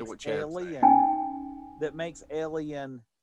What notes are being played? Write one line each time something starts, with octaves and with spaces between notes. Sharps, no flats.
C#4 D#4 G5 G#5